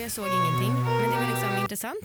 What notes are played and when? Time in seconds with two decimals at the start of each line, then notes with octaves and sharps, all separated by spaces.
0.24 B2 C#5
0.85 A#4
1.16 G4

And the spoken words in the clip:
jag såg ingenting. Men det var liksom intressant